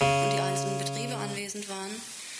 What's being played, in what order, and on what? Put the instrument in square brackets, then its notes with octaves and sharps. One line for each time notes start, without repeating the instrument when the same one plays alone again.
[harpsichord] C#3